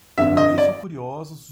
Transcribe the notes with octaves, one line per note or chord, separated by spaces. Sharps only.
G1 F2 D3 E5
D#5
D5